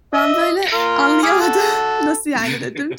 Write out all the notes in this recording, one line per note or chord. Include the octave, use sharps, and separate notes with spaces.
D#5 E5
F4 A#4
G#4 D6 F6
F#4 A4 A5